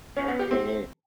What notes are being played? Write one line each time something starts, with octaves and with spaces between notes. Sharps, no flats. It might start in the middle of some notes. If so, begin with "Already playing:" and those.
C#4
B3
G4
C4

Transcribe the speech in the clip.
โอเค